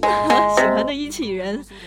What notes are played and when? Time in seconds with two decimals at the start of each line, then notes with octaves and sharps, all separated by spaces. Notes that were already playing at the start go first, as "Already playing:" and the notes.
0.03 G#3
0.30 G#3
0.57 C3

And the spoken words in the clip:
喜欢的一起人，